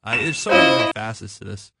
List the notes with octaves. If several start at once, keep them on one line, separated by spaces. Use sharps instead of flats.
E7
C#4 E4 F4 C5 D#5